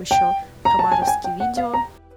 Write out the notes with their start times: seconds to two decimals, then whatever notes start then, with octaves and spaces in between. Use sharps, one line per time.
0.11 G5
0.65 A#5
0.79 A5
0.92 G#5
1.02 G5
1.07 G#5
1.24 G5
1.40 F#5
1.57 F5
1.74 A#5